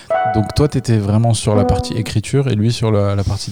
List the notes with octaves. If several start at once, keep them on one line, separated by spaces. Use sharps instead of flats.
E5 F#5
B3